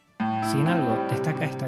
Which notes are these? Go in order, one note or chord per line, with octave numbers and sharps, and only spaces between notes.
A2
E4
C4
G3
C3
C3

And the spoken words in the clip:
Si en algo destaca esta